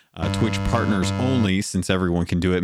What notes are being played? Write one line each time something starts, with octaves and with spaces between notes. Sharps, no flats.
G2
G2